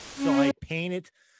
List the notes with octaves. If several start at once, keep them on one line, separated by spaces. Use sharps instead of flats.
C#4